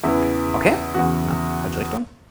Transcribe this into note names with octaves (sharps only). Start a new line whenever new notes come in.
E2 C#3 E3 E4
E2 C#3 E3 F#4